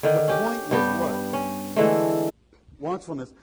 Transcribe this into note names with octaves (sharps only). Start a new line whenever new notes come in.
D3 D#3
C#4 G4
G2 G3 B3 G4
C#4
D3 E3 G#3 A3